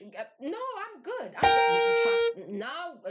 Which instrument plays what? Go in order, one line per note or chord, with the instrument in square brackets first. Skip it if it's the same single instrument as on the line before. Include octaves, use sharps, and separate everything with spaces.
[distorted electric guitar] A#4 [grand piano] G5